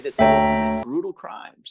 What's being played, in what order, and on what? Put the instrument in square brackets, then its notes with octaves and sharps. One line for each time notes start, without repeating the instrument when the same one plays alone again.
[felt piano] D2 C#5 [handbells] E5 G5 A#5